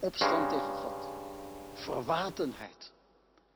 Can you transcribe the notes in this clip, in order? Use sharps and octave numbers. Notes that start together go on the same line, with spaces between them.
G2 C#3 G#3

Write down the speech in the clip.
Opstand tegen God. Verwatenheid.